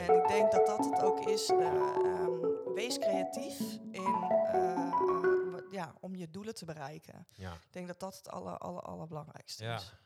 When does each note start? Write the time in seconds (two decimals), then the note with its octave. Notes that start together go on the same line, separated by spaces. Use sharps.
0.09 A4 F#5
0.25 A5
0.33 A4
0.40 E5
0.56 A4 F#5
0.79 C#4 A5
0.93 F#5
1.03 A4 A5
1.26 A4
1.49 F#4 F#5
1.65 A5
1.73 F#4
1.81 B5
1.96 F#4 A5
2.11 A5
2.19 F#4
2.28 B4
2.43 C#4 A4
2.67 F#4 B4
2.90 C#4 C#5
3.02 E5
3.13 C#4 F#5
3.36 A3 C#5
3.60 A3
3.84 A3
3.99 C#6
4.06 A3 B5
4.14 A5
4.23 F#5
4.30 A3 E5
4.54 F#4 F#5
4.77 C#4 A5
4.93 B5
5.01 F#4
5.09 C#6
5.24 F#4 F#6